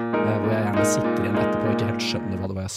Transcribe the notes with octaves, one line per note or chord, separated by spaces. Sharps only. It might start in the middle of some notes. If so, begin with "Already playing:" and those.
Already playing: A#2
G#3 D#4 A#4
A#2
G#3 D#4 A#4
A#2
G#3 D#4 A#4
A#2